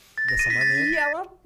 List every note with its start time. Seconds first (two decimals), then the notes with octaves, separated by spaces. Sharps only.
0.18 A6
0.28 A#6
0.39 D#7
0.50 B6
0.61 A6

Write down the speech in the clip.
Dessa maneira. E ela